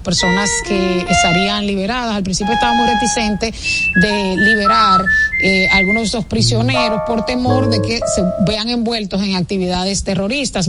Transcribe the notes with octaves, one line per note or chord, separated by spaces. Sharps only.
A#4 B6
F4
F5
G#5
E7
G#6
A#5
A6
E6
A6
C7
A#2
D#5 F5 A5 C#6 D6
G#2 D#4 A4 C5 C#5
C#5 D#5 E5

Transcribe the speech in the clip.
personas que estarían liberadas. Al principio estaba muy reticente de liberar eh, algunos de esos prisioneros por temor de que se vean envueltos en actividades terroristas.